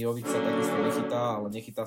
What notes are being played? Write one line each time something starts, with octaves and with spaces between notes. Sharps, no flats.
D3 F#3 A#3 C#4 D4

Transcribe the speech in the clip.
Jovič sa takisto nechytá, ale nechytá